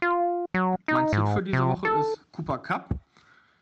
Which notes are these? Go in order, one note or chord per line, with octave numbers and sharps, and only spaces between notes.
F4
F#3
D#4
G#2
C3
A4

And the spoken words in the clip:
Mein Sit für diese Woche ist Cooper Cup